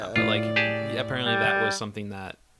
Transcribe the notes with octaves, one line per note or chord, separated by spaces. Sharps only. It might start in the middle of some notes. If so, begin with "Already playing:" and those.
A2 F4 D5
G4 G#4 A5
G3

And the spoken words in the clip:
not, but like apparently that was something that